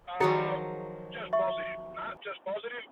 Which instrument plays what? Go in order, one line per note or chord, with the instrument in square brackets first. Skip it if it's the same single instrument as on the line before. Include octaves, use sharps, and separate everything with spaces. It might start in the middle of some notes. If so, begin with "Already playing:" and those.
[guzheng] D#3 F3 F#3 [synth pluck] F#4 G#4 [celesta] A#5 A6 C#7
[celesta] E5 C#6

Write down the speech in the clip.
Uh, just positive. No, just positive.